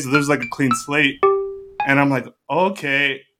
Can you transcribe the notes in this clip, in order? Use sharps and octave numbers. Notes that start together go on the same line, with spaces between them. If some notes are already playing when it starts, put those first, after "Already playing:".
F6
D7
E6
G4
G#5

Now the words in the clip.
So there's like a clean slate, and I'm like okay,